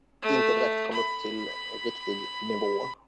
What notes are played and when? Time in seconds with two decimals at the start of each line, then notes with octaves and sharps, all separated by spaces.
0.23 A3
0.93 B5